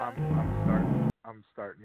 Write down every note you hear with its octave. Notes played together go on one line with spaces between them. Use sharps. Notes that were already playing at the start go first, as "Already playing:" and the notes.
D#3
F#2
G#1
F3 G3 C#4 D4
C3 D#3 A3